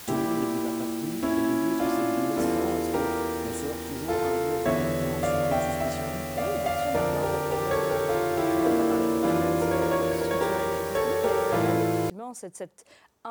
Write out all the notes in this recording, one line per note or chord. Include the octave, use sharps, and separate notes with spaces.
A#2 G3 E4 G4
C#4 E4
D4 F4
E2 E3 G3 F4 A4
G4 A#4
F4 A4
E2 D3 G3 C#5 E5
D5 F5
E5 G5
E5 G5
D5 F5
D5 F5
F2 D3 F3 A#4 D5
G4 A#4
G4 A#4
A4 C#5
G4 A#4
F4 A4
E4 G4
E4
A#3 D4
F2 E3 G3 D4 F4
A#4
C#5
A#4
C#5
A#4
C#5
A#4
C#5
G4 A#4
A4 C#5
G4 A#4
A2 E3 G3 F4 A4